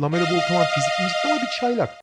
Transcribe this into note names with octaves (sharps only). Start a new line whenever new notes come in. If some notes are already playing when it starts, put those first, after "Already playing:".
D#5 F5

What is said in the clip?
Lamelo Ball tamam fizik müzik ama bir çaylak.